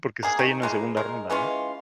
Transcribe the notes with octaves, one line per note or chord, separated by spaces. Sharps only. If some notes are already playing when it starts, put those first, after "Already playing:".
A#3 G#4
D#3
E3 G#3 A#3
G#3 A#4
E3 G#3 C#4 F4